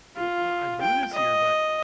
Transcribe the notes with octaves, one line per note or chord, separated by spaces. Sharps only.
F4
G5
D#5